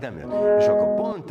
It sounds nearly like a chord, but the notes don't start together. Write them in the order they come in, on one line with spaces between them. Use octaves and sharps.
B2 D#4 G#3